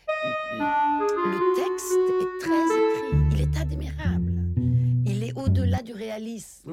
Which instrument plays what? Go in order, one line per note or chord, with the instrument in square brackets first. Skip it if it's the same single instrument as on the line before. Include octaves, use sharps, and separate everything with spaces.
[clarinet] D#5
D4
G#4
F4
F#4
F#4
E4
A4
[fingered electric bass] D2
F2
B2
F#2